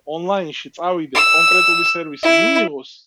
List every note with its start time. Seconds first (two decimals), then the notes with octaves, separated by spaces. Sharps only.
1.15 E6
2.23 E4